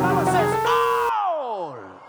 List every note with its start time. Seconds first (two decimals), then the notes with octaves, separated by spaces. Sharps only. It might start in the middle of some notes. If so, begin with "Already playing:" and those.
Already playing: F2 C3 D#3 F#3
0.10 G4
0.27 F#4
0.39 G#4
0.52 A4
0.65 A#4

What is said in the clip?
Bible says, all